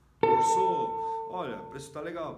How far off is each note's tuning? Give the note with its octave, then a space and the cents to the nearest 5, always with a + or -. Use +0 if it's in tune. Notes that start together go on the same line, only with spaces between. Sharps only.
A4 +35